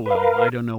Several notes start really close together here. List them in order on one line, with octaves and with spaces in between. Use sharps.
B4 F5 A#4